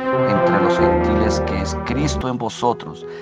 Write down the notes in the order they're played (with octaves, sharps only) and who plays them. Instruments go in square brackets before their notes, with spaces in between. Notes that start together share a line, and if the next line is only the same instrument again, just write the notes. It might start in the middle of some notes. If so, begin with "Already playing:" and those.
Already playing: [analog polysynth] C4
C3
F3
F3
[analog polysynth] D#2 [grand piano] F3
[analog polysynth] G3
D#2
G3
G3
D2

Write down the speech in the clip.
entre los gentiles que es Cristo en vosotros,